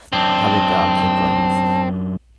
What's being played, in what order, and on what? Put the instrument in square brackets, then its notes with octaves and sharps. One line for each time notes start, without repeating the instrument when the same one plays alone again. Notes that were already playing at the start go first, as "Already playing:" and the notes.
[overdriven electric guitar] F#2 D4 [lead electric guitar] C4 [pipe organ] A5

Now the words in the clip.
食べた記憶があります。